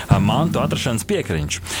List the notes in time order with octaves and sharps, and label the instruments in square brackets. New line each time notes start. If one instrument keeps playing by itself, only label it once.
[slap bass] G2 D#3 E3 A3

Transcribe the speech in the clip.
mantu atrašanas piekriņš.